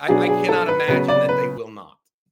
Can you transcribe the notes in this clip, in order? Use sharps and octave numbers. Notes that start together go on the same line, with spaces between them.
B2 F#3 B3 D4 G#4
G#4
A4
B4
C#3 F#3 B3 B4
D5
B4